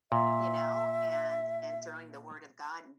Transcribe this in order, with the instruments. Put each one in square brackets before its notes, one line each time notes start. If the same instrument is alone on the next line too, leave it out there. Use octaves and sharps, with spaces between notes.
[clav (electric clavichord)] A#2 [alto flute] E5